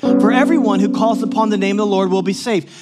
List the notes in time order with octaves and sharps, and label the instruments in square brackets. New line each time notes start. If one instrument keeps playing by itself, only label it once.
[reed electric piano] G3 B3 C#4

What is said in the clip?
For everyone who calls upon the name of the Lord will be saved.